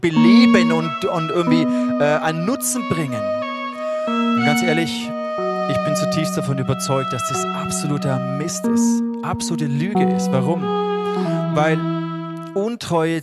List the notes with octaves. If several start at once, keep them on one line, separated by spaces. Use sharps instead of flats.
A#3 C#5
E5
E5
B3 D#5
C#5
D#5
C#5
D#5
A#3 E5
F#5
D#5
F#3
E5
F#3
D#5
A#3
F#3 B4
G#4
F#3
E3 E4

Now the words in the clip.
beleben und, und irgendwie äh, einen Nutzen bringen. Und ganz ehrlich, ich bin zutiefst davon überzeugt, dass das absoluter Mist ist, absolute Lüge ist. Warum? Weil Untreue